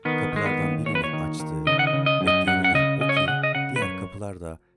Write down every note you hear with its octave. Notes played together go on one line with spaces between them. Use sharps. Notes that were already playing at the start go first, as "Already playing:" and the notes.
D#3 B3
D#3 G#3
B3
D#2
D#2 C#5
B4
C#5
D#3
D#3
C#3 D#5
F#5
D#5
C#3
D#5
F#2
D#5
F#2 F#5
F#5
C#3 D#5
C#3 D#5
C#5
D#5
C#3 F#5
D#5
C#3 F#5
B4
F#2 C#5